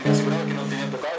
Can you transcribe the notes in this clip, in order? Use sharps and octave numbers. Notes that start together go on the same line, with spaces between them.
D3 G#3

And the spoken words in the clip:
me assegurava que não tinha tocado,